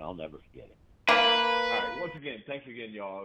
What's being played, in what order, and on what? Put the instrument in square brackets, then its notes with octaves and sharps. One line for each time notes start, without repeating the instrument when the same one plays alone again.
[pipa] A#3 [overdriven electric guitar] B4